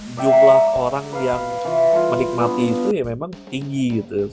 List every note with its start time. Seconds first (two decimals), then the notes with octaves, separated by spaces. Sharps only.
0.17 D5 E5 G5
0.29 E5 F#5 A#5
1.13 B4 F5
1.65 E3 F4
1.92 F4 A4
2.40 B3 D4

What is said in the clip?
jumlah orang yang menikmati itu ya memang tinggi gitu.